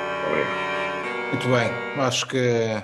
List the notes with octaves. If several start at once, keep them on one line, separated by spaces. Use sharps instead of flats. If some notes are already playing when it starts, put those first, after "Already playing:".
Already playing: F#2 D3 G3
A#4
B2 G3 A#3
A#4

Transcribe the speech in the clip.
obrigado. Muito bem, acho que